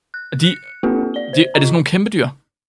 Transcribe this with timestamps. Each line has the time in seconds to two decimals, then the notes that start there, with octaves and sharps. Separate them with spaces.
0.14 F#6
0.44 F#6 C#7
0.83 A#3 C4 F4 G4 A4 B4
1.14 D5 G7
1.33 C5
1.54 F4 D#5 A#5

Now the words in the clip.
Er, de, de, er det sådan nogle kæmpe dyr?